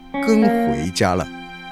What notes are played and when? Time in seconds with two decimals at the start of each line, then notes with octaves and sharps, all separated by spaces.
0.14 C#4
0.42 A#3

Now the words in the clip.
跟回家了。